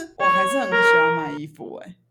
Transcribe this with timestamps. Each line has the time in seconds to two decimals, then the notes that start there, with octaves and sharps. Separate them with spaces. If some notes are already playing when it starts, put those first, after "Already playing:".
0.21 C#5
0.72 A#4